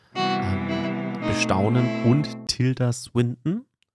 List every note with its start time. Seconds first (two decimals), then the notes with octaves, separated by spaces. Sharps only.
0.15 C3 E3 G3 B3 F#4
0.68 E4
1.21 B2 A3 C4 D#4
1.74 E4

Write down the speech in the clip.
ähm, bestaunen und Tilda Swinton,